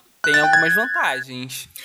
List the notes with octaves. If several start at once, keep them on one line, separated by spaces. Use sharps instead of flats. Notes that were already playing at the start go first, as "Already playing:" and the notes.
F#6
A6
G5
G#6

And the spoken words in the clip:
Tem algumas vantagens